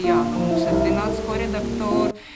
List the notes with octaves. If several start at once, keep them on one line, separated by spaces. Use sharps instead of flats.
A#2 F4
F3
E4
C2
A3
C2
A#2
C3 F4